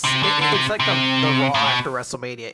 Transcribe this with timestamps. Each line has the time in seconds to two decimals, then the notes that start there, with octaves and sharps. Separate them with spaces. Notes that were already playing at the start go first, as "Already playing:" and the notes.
0.04 C3
0.23 D3
0.41 D3
0.54 C3
0.80 C3
1.54 A2
1.66 B2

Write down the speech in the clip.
it, it's like the the Raw after WrestleMania.